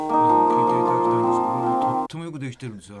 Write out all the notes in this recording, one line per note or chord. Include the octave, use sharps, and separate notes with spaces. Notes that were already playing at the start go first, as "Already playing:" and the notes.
Already playing: D#3
A#3 D#4
F3
A#3 F4
F3
A#3 F4
A#2
F3 C4
A#2
F3 C4
D#3